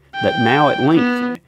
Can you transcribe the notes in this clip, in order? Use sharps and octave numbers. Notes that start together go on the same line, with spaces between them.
G5
B3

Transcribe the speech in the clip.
that now at length,